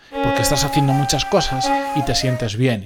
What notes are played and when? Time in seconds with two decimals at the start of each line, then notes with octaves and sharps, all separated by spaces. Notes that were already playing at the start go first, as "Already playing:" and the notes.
0.11 C#4 A#4
0.31 C5
0.49 G#5
0.69 G#5
0.88 G5
1.63 C#4 G#5
1.82 G#5
2.01 F5
2.19 D#5